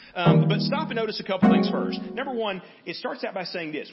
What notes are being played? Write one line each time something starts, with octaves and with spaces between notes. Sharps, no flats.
D#3 E3 G3 A#3
F#3 G#3 A#3 C4 F#4